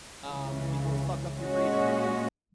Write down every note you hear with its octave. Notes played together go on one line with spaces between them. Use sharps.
C#2 C#3 E3
A#2 G#3 C#4 F#4